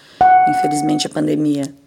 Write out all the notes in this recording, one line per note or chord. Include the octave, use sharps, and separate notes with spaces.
F#5